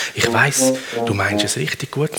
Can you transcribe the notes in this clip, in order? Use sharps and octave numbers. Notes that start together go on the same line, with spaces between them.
A#2 A#3
C3 C4
A#2 A#3
G#2 G#3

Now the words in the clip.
ich weiß, du meinst es richtig gut,